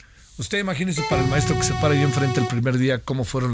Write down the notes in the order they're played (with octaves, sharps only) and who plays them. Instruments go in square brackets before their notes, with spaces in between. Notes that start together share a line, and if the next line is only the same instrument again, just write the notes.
[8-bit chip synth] A4 C7
[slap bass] A#1 F#2 D#3 [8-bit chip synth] F#4
[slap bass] G#2